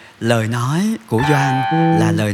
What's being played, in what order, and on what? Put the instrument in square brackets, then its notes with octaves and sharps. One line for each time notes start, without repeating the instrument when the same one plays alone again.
[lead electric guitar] G5 A5
[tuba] E3